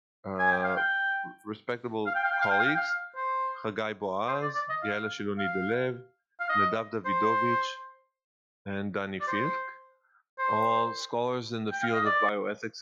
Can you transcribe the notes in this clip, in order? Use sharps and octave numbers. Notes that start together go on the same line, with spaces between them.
G#5
G5
F5
G5
F5
G5
F5
G5
F5
G5
F5
G5
F5
C5
C5
D5
D5
D#5
F5
F5
F5
D#5
C5
D5
C5
C5
G5
F5
D#5
D5